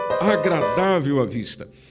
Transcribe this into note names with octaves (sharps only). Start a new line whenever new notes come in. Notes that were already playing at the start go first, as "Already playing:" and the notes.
Already playing: B4 D5
C5 D#5
C5 D#5
C5 D#5
B4 D5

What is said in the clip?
agradável à vista.